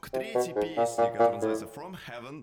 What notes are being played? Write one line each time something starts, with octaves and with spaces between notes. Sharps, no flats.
C3
B2
G#2
A#2
A#2
A#2
A2